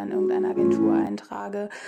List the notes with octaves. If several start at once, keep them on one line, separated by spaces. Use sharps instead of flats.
F#4
G2 E3 A3 C#4 F4
E4